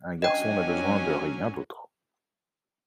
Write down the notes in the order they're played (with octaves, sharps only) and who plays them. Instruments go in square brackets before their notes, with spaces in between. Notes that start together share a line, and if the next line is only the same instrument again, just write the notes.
[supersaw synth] F#3 C#4 [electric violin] D4 G#5 [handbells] D#5 G5